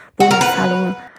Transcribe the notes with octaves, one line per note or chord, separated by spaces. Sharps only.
F#4
A#4
B4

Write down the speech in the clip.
Bonuszahlungen